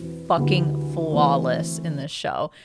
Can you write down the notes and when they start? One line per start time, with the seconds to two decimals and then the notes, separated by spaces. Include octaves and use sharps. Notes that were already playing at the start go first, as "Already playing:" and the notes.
Already playing: E2 B2 F#3 C4 E4
0.37 D2 D3 G3 B3 E4
1.12 E3 A3 C4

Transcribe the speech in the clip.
fucking flawless in this show.